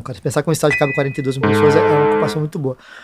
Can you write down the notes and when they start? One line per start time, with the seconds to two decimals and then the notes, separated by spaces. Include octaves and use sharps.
0.71 B6 D#7
1.43 G#2 A4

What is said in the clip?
cara. Se pensar que um estádio cabe 42 mil pessoas, é, é uma ocupação muito boa.